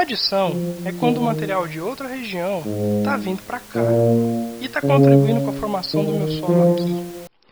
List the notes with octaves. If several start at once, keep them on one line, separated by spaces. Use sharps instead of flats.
F3
D#3
G#2
A#2
C#3
D#3
F3